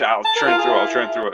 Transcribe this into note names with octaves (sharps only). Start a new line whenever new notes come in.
A5
A#4
F4
G#4
E4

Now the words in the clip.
I'll train through it. I'll train through it.